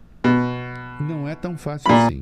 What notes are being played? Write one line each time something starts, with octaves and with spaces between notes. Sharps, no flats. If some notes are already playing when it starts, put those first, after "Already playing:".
B2
A#2 B5